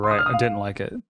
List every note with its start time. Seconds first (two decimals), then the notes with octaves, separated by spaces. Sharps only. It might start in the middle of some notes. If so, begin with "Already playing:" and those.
0.04 C6
0.11 D#6
0.19 F6
0.26 D#6
0.34 F5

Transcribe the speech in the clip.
right. I didn't like it.